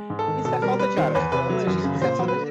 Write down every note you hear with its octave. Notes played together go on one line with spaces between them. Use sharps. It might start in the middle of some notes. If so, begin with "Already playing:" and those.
Already playing: G#3
G#2
A4
D#3
B2 A4
G3 A#4
G3 B4
D#3 C5
E2 B4
C3 B4
F#3
F#2
C#3
A#2 C5
F#3
B4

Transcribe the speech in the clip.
Isso é falta de Cara, Libertadores. falta de Isso é falta de Libertadores, né?